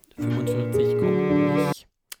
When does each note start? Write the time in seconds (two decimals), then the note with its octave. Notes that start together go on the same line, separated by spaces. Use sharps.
0.18 A#2 D4
0.46 B4
0.74 G#4
1.02 D3 F#3
1.29 D4
1.56 B4